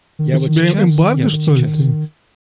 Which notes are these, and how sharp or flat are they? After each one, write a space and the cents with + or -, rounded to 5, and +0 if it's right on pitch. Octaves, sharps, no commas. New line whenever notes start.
D#3 -25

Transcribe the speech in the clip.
я У вот тебя сейчас... эмбарго, я вот что ли? сейчас- ты?